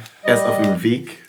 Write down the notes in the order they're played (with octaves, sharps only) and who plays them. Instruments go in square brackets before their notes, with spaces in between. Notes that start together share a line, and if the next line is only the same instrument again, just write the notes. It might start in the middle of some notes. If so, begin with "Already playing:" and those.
[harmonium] G3 D#5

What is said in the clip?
erst auf dem Weg